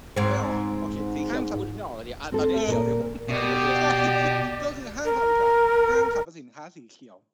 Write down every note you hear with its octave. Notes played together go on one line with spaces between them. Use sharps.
G#2 C4
C4 A4
A#2 A#4
B2 G4 D5
A#4